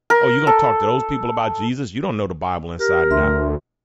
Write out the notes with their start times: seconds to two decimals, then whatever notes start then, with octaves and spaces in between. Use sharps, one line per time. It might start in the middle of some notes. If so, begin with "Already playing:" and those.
0.10 A#4
0.47 A4
2.79 G4 A#4
3.11 D2 E5 C6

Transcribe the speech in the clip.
Oh, you're going to talk to those people about Jesus? You don't know the Bible inside and out.